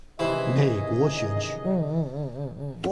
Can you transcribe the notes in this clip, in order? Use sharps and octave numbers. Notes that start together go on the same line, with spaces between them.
C#2 C3 D#3 E3 E4 G#4 C5 D#5